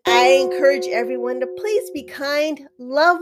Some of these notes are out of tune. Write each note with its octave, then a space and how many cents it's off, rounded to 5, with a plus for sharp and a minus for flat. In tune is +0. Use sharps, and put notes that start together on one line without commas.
F#4 -20 C5 -10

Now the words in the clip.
I encourage everyone to please be kind, love